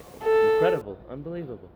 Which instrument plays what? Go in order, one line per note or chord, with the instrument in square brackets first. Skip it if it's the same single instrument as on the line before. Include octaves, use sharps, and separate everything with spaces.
[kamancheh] A4